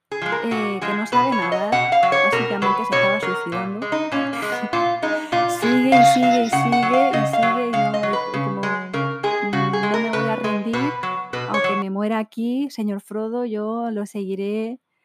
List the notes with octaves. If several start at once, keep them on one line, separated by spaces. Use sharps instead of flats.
G#4
F3 G#3
A#4
A#2 F#4
F3 G#3 G#4
B2 B4
C#5
F#3
D#5
B2 F#5
F5
F#3
C#5
B2 A#4
F#3 B4
B2 C#5
F#3 A#4
A#2
G#3
D#4
A#2 C#4
A#3
G#3
B3
A#2 F4
G#3 D#4
A#2 F4
G#3 G#4
C#3 F5
F#3 F5
C#3 F#5
F#5
F#3
F5
C#3 D#5
F5
F#3
C#3 F5
D#5
F#3
B4
C#3
G#3
C#3 A#4
G#3 G#4
C#3 F#4
G#4
G#3
A#4
C#3 B4
G#3
B2 B4
F#3
B2 B4
C#5
F#3